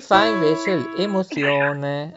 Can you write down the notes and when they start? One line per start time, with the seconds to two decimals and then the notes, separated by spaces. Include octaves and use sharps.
0.13 E4 C#5